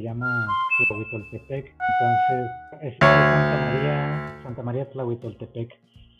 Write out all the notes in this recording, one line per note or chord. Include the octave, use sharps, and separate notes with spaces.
F6
C6
E7
F#5
D2 C#5